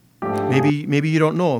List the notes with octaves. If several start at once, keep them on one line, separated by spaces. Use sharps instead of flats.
G#2 F3 A3 D4 G4
G#4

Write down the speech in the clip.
Maybe, maybe you don't know.